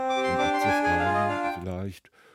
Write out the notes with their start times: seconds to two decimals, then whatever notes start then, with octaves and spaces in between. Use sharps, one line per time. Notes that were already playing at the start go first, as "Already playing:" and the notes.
Already playing: C4
0.09 D6
0.17 G4
0.23 C6
0.39 D4 D6
0.54 C6
0.61 D4 G5
0.68 G#5
0.83 G#4 G#5
0.99 F5
1.06 F4
1.14 D#5
1.29 D4 F5
1.44 G5